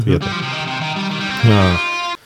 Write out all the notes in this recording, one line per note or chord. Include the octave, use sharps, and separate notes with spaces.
G3
F3
C3
D#3
C3
D#3
G3
D#3
G3
C4
A#3
D#4
G4
F4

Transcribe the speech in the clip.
ответы. А,